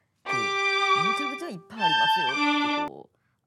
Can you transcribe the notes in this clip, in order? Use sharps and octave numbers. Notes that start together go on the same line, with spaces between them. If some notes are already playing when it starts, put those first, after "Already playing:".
G4 D6
A5 G6
D4 D6